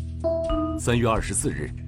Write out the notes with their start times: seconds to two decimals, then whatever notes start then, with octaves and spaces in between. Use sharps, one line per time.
0.24 E4
0.50 D#4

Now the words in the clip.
三月二十四日，